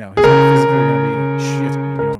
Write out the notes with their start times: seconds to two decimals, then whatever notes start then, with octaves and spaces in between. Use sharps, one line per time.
0.17 G#4
0.23 C#3 A#4
0.70 C#3
1.17 C#3
1.99 A#4